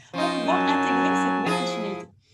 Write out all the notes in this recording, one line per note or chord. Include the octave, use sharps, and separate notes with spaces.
F3 C#4 D#4 F4
F#2 F#3 G#5 A5
F3 E4 G#4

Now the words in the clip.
pour pouvoir intégrer cette nouvelle fonctionnalité.